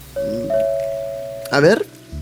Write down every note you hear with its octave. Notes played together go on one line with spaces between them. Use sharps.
C#5
E5
C#5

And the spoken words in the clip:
Mm. A ver,